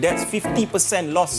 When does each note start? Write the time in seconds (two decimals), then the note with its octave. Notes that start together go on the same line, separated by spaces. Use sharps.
0.10 F3 A#3 C#4 E4 A4
0.44 D3 F3 A#3 C#4 E4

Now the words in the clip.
That's 50% loss.